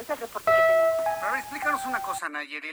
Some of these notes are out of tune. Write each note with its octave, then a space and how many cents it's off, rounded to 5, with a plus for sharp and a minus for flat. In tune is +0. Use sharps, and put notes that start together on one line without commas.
E5 -15
G#5 +0
G5 -10